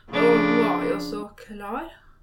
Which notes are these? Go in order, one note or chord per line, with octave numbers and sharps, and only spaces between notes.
C#3 F3 D4